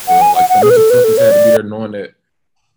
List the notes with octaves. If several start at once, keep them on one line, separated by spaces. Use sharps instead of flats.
F#5
G#5
F#5
F#5
G#4
B4
A4
B4
A4
C#5
D5